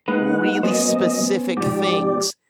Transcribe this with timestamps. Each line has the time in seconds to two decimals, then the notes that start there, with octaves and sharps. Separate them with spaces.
0.08 G#3 A#3 D#4 B4 F#5
0.63 F#3 A#3 B3 C#4 C5 D#5
1.57 G#2 F3 G4 D5